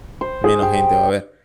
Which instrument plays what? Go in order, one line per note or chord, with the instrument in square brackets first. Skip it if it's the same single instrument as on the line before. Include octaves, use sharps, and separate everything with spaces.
[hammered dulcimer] C5
[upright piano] G#4
[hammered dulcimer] G4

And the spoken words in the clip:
menos gente va a haber.